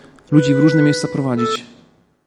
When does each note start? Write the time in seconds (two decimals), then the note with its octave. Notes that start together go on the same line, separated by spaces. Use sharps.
0.32 B4
1.36 A4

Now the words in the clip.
ludzi w różne miejsca prowadzić,